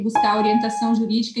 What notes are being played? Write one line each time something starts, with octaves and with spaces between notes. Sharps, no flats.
G#5